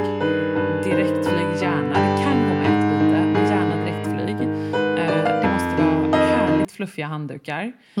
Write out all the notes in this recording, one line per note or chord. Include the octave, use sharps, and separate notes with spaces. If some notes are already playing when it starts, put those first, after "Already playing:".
Already playing: G2 G#4
D#3 B4
G2 B4
D#3 C5
G2 B4
D3
G2 G4
D3
G#2
D#3
G#2 G#4
D#3
G#2
D#3
G#2 B4
D#3 D5
F5
F2
D#3
F2 D#5
D#3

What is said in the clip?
Eh, Direktflyg, gärna. Det kan gå med ett byte, men gärna direktflyg. Eh, det måste vara härligt fluffiga handdukar,